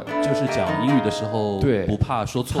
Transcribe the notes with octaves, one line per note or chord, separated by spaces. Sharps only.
A3 B3 D4
A3 A#3 G4 D#5
D#3 B3 D#4 A#4
B2 D#4 G#4 D#5 F5